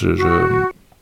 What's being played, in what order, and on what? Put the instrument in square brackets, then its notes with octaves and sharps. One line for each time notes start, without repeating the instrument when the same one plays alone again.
[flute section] F#4